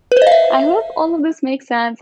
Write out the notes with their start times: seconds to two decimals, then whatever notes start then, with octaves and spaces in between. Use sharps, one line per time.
0.12 B4
0.17 C5
0.22 D#5
0.27 F5
0.32 E5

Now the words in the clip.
I hope all of this makes sense.